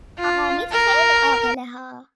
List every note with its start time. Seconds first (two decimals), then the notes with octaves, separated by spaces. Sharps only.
0.19 F4
0.72 A#4